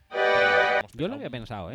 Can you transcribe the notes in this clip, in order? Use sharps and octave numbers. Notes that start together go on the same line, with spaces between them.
G4 B4 D5 D#5 F#5 G5